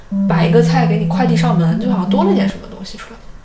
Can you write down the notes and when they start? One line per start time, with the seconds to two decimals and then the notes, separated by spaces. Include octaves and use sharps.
0.11 G3
0.29 E3
1.00 E3
1.14 F#3
1.27 E3
1.71 A3
1.83 G3
1.93 F#3
2.04 G3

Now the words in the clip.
把一个菜给你快递上门，就好像多了点什么东西出来。